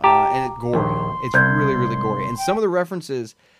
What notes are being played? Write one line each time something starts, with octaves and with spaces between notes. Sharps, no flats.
G4 A5 A#5 D6
A#1 D#2 C6
C2 C5 G6 G#6
G5